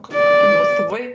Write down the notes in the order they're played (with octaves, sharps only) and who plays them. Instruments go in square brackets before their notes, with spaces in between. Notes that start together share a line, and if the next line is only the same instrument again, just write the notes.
[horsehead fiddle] D5